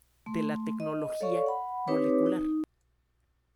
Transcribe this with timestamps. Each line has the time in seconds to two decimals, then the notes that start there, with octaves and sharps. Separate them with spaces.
0.26 A3 C6
0.80 D#5
1.21 A4 C#5 D5 F5 C#6
1.46 F#5 B5
1.87 C4 D#4 G4 B4 C#5 D6
2.26 D#4